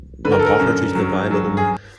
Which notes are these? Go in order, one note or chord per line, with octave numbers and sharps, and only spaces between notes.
D3 B4
A#4
A4
A#4
F#2
F#3
F#3
G#4